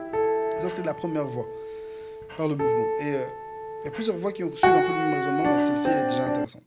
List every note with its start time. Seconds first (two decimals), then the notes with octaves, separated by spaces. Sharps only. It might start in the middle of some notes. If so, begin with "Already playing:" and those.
Already playing: E4 G4
0.13 A4
2.59 A4
4.63 F#4
5.45 D4
5.85 C4
6.26 D4